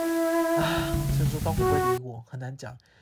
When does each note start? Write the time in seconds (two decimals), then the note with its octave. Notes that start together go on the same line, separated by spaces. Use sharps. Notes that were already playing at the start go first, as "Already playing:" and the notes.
Already playing: E4
0.61 E3
0.77 D3
0.93 D3
1.09 C#3
1.25 B2
1.41 G2
1.57 A2 F#4
1.69 F#2